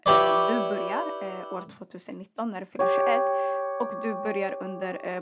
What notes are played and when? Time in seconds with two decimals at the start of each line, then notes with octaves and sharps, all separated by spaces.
0.06 E4 G4 B4 C#5 D5
2.79 G4 C#5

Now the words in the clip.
Ehm, du börjar eh, år 2019 när du fyller 21. Och du börjar under eh,